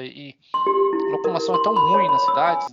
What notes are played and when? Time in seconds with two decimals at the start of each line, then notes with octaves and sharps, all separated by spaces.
0.54 C6
0.67 G4
0.93 E4
1.24 A#4
1.54 C6
1.76 B5
1.94 C#5
2.09 B5
2.28 E6
2.47 G#5